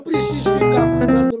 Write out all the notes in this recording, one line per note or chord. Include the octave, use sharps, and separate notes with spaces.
C2 G#4
C2
G#3 G4
B2 G#4
D2 E4
D2
B3
F3 C4